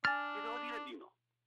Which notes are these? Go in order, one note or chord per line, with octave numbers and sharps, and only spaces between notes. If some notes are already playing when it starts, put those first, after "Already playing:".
D4 G#5 F6 A6